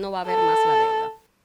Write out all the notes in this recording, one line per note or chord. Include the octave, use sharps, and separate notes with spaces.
A4